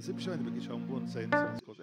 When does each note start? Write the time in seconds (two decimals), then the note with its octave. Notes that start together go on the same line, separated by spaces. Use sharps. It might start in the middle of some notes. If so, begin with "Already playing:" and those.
Already playing: A#2 F3 A#3 C#4
0.58 A#2 F3 A#3
1.32 D4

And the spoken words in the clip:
semplicemente perché ha un buon senso nascosto.